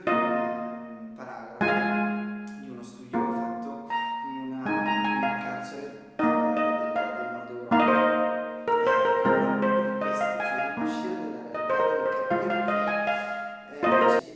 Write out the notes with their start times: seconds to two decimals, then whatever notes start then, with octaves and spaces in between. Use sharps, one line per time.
0.07 A#3 F4 D#5
1.61 G#3 F4 G#5
1.68 F5
1.77 G#5
3.14 A#3 F4
3.90 A#5
4.66 G#3 D#4 G#5
4.86 A#5
5.04 G#5
5.23 F5
6.19 A#3 D#4 D#5
6.57 D#5
6.96 F5
7.71 A#3 D#4 F5
7.80 D#5
7.88 C5
7.95 D#5
8.68 A#4
8.87 C5
9.05 A#4
9.25 G#3 C4 F4 A#4
9.62 C5
10.01 D#5
10.21 F5
10.40 G#5
10.58 F5
10.77 A#3 D#4
11.54 D#5
11.70 C5
11.80 A#4
12.06 C5
12.30 G#3 F4 F5
12.50 F5
12.68 D#5
12.88 G#5
13.07 F5
13.83 A#3 F4 D#5
13.92 C5
14.01 A#4